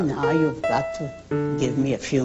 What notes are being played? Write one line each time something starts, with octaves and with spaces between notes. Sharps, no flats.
A#4
E5
D3